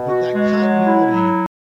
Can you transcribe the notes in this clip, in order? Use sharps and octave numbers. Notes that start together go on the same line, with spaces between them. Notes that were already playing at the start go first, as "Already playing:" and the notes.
Already playing: B2
F#4
G#3
F#3
E4
F#3